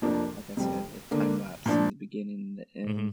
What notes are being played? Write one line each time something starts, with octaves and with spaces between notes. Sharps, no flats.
F2 C3 F3 A#3 D4
F2 C3 G3 C4
D3 A#3 D4
A#2 F3 D4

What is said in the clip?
like I said, the time lapse in the beginning and the end.